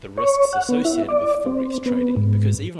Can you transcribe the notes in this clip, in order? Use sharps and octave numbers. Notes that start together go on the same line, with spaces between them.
C#5
F#5
B3
E4
D5
C4
B3
G#2